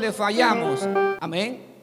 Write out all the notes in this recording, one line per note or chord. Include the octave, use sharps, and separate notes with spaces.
E4
A#3
G4
G3
G4